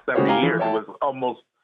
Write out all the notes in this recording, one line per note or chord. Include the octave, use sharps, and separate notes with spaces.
C#3 G#3 F#4 G4 C5 C#5
E4 G4 F5 G#5 A#5
E3 F3 G#4
C#5 E5 G5 A5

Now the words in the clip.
70 years. It was almost,